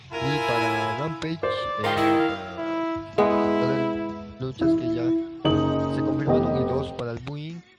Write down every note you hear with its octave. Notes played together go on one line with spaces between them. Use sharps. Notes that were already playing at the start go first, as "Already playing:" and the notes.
G2 E4 F4 A#4 G#5
C5 D5
D5
F4 A#4 D#5 F5 G5
E4 E5
F5
E4
G#3 B3 E4
E3 E4
F#1 D#4 F#7
F1 B3 G4 D#5